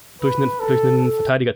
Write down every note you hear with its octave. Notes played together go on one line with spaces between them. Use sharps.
B4
A4
A4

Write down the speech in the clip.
durch einen, durch einen Verteidiger